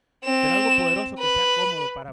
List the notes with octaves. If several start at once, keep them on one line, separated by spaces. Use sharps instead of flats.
C4 E7
B4